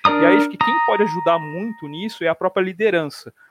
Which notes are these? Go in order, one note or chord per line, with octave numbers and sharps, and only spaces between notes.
D4 A#4 D5 A#5 D#6
A#5 D#6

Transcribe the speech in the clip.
E aí, acho que quem pode ajudar muito nisso é a própria liderança.